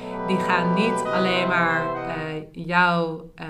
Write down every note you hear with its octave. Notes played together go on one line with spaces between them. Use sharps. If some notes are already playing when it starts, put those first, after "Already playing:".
Already playing: B2 F#3 A3
G4 B4
C3 E3 B3 B4 D#5
C5 E5
C5 E5
D#5 F#5